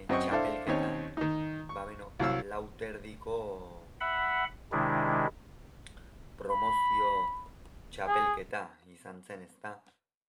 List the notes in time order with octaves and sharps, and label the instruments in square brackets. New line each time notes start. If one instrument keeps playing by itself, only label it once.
[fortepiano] F#2 C4 D#5 C#6
D4 E4 A4 C5 F5
D#2 C4 C#4 D#4 C#5
D#3 D#4
C#6
C2 F#3 F5 E6
[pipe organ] E5 F#5 B5
C3 D#3 G#3 D4 E4
[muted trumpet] B5
G#4